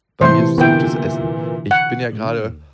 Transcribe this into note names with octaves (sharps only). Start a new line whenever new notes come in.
C3 E3 A3 C5 C6
A#2 D3 E3 B3 E4 G5
F#5